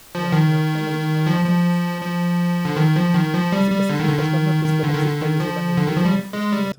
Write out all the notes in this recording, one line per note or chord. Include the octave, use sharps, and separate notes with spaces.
F3
D#3
F3
F3
F3
D3
D#3
F3
D#3
F3
G3
G3
D3
D#3
D3
D#3
D#3
D3
D#3
D3
D#3
F3
D3
D#3
F3
G3
G#3
G3